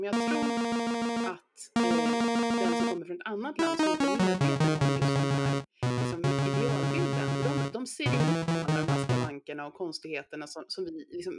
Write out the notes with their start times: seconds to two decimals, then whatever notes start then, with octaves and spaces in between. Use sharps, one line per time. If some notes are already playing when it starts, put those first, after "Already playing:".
0.13 A#3
1.76 A#3
3.59 E4
3.79 D#4
4.00 C#4
4.20 F#3
4.41 C#3
4.60 D#3
4.81 C#3
5.01 C#3
5.83 B2
6.24 C#3
8.06 B2
8.13 C#3
8.20 D#3
8.28 E3
8.47 E3
8.68 D#3
8.88 C#3
9.09 B2